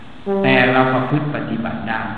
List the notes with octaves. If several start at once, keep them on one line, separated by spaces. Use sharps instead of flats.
G3
C3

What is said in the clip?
แต่เราประพฤติปฏิบัติได้